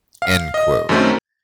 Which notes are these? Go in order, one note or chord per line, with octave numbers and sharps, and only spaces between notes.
F5
D#5
F#2 D#3 F#3 A3 C4 C#4